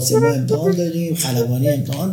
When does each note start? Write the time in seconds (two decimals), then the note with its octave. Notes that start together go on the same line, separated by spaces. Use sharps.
0.12 A4
0.20 A#4
0.49 A4
0.64 G4
1.36 A#4
1.65 D5